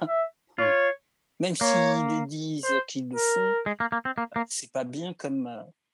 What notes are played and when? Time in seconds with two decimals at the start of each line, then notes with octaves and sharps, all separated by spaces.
0.08 E5
0.58 F4 C#5
1.61 A#3 C#5
2.64 C5
3.16 A#4
3.66 G#3
3.80 A#3
3.92 A#3
4.05 C4
4.18 A#3
4.36 A#3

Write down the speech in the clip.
Hmm. Même s'ils disent qu'ils le font, c'est pas bien comme,